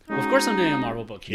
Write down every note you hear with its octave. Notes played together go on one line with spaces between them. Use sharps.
G#3 C#4 D#4 F#4